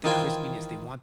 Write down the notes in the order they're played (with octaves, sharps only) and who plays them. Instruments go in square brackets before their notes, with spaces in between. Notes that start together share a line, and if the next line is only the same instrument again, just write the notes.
[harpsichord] D#3 E3 F4 C5 G5 G#5